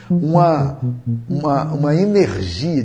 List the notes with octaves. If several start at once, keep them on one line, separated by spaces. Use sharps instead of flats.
F3
D#3
C#3
B2
A#2
F3
D#3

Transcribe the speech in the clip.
uma, uma, uma energia